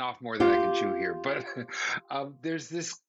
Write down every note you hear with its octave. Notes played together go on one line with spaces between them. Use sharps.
F4 G4